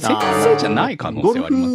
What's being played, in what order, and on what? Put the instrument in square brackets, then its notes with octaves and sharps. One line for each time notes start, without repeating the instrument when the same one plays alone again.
[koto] D3 C#4 D#4 B4 D5 F5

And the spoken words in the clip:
先生じゃない可能性はあります。